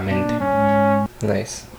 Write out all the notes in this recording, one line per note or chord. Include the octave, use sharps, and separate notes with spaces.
B2 D4
A#2
G2 C#4
G#2